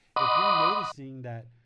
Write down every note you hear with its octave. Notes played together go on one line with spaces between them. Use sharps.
D#5 F#5 B5 C6 D6 D#6